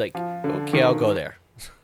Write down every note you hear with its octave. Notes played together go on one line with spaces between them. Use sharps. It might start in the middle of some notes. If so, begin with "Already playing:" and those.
F3
D3
D#3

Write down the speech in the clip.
like, "Okay, I'll go there."